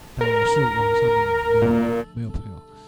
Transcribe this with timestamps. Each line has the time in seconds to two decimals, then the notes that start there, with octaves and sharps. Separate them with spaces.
0.21 A#4
1.62 A#2